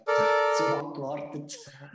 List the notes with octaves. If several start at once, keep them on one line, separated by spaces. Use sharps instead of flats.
A4 A#4 D5